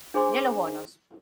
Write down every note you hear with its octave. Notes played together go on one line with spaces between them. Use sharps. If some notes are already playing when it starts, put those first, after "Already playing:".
D4 G#4 C5 G#5 C6 D6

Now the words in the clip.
Mira los bonos.